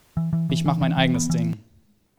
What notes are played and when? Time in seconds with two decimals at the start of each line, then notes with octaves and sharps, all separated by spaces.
0.17 E3
0.33 E3
0.50 E3
0.66 E3
0.81 E3
0.98 E3
1.14 B3
1.30 E3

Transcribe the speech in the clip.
ich mache mein eigenes Ding.